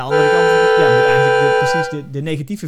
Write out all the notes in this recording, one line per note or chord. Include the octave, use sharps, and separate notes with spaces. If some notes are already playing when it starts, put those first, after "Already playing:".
A4 B4 G5 F6